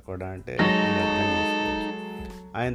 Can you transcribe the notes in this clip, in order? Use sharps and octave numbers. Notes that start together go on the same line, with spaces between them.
F#3 G#3 D#4 G#4 A4 A#6